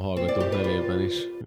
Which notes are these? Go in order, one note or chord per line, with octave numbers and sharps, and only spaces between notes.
C4
D5
G4
B4
F4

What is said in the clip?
hallgatók nevében is,